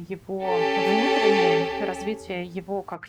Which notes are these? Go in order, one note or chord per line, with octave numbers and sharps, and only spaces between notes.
C#4 G4 A4